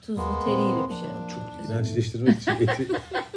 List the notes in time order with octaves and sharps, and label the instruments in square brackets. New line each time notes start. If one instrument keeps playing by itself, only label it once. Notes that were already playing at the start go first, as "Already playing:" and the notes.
[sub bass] D#2 [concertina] G#3 A#3 B3
[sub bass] A#2 [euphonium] C4
[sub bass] F3 [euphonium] A#3 [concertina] D4
[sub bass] G#2 [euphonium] A3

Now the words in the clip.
Tuzlu teriyle pişer. Çok iğrençleştirmek için eti